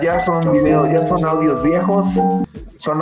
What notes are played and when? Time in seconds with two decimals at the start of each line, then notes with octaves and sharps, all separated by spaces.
0.13 F#5 B6
0.45 C5 C#6
0.66 D#3 G#4 A#4 E5 F5
1.23 B4 E5 D6
1.74 F#3 G3 C#4
2.16 A#4 G5